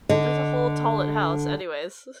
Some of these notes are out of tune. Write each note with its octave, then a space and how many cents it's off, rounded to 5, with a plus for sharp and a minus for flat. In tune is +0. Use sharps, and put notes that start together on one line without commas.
D3 +0 D#5 +0